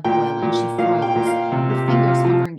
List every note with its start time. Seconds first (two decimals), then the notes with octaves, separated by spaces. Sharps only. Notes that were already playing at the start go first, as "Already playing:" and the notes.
0.04 A#2 G5
0.42 A#2
0.78 A#2 F5
1.02 G5
1.16 A#2
1.27 F5
1.52 C3
1.70 G4
1.88 C3 F4
2.07 F4
2.24 F3 F4